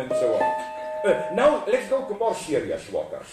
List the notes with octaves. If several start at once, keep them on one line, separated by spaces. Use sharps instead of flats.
D#5
A5